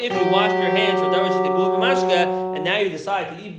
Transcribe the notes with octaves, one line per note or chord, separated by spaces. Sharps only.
F#3 G4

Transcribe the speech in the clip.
If you washed your hands for davar shitibul b'mashka, and now you decide to eat